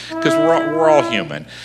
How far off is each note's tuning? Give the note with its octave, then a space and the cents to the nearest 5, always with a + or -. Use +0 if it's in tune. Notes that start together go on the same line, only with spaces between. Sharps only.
E4 -10
E4 +35